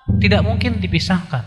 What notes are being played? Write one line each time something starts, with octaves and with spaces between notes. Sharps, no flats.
F2 A2 G3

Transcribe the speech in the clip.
tidak mungkin dipisahkan.